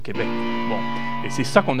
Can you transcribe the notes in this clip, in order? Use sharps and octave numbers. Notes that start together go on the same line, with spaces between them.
C#3 F3 A#3 D4 B5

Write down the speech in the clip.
Québec. Là. Bon. Et c'est ça qu'on